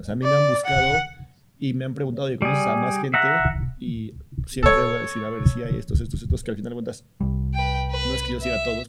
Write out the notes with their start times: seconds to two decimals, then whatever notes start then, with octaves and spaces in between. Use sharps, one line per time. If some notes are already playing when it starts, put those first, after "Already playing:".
0.24 D5
0.65 F#5
2.42 G3 G#4
3.14 E5 F#5 A#5
4.63 A4 C#5
7.21 C2 G3
7.54 B4 G5
7.91 B4
8.41 E5